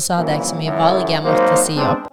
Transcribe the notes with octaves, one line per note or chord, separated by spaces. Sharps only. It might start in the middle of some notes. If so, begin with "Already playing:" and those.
C2 F#2 A#2 E3 A#3 A#4
C#2 F#2 E4
G#1 F#3 A#3 D#4 C5
G#3 B3 C4 D4 D#4